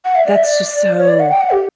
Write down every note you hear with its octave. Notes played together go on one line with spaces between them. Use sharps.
F#5
E5
D5
E5
D5
C#5
D5
F#5
G5
F#5
G4